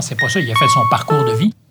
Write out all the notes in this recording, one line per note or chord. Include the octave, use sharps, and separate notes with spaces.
A#6
C#6
A4